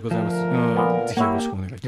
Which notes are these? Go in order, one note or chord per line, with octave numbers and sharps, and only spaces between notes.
D3 F3 A3 A#4
A#2 B3
A#3 E4 G4 C#5 F#5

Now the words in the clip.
ございます、うん、ぜひよろしくお願いいたします。